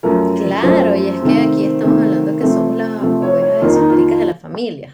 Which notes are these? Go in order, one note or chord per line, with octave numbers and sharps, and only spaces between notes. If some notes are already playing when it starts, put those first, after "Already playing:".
F#2 F3 A3 A#4
F#2 F3 A3 C5
C3 D#3 A3 C4
C3 D#3 A3 C4
C3 F3 A3 C4
C3 F3 A3 C4
C#5
C#5
F2 D#3 A#3 F4
D#4
F4